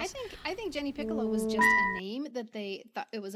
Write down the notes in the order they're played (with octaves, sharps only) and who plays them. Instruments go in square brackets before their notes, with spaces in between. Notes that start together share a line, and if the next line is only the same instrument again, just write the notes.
[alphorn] A3
[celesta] B5 A#6 B6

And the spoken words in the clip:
I think I think Jenny Piccolo was just a name that they thought it was